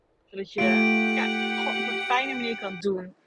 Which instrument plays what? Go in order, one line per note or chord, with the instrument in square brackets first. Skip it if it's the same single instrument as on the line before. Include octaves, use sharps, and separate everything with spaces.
[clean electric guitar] A3 F4 [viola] G4 F#5 [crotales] D7